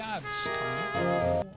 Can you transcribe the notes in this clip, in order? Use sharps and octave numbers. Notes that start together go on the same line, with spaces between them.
G#4
G4 A#4 E5
G4 F5 C6
C#3 E3 F3 A#3 D#5
F2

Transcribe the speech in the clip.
ads coming up. More